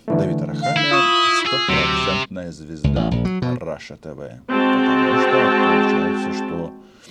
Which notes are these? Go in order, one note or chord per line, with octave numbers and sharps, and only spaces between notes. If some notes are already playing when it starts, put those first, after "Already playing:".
D3 E3 A3
F5
E4
F4 C#6 D#6
G#4 E6
D2 C3 F#3
C#2
A1
A#1
F#3
B2
G#3 C4 F#4 G5 A5